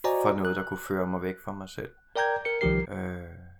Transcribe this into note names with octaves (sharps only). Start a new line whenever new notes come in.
F#4 C5 D5 D#5 G#5 A#5
F#6
A#4 D5 G5 A#5 G6 G#6
A#4 C#7
C2 D#3 F3 G4 A#4 C7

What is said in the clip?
for noget, der kunne føre mig væk fra mig selv. Øh,